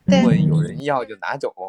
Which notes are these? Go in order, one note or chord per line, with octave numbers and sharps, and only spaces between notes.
F#3
A#3
D#3